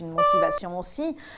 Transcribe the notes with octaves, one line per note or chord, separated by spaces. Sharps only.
D5